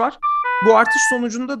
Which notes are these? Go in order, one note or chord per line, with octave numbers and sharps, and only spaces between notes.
D6
B4
A5